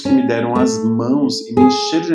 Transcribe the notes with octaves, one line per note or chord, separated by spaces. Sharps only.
C#4
A3
G#4